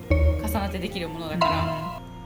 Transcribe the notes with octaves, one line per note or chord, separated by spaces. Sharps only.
D#2 C#5
E5 F5 B5 C6